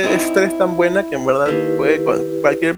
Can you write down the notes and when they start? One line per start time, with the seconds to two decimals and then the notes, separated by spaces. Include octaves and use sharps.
0.03 C4 D#4 E4
1.46 D#3 A#3 E4 G4 B4